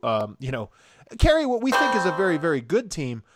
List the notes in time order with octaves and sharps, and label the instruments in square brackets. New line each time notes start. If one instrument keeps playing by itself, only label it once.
[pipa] G3 A3 C4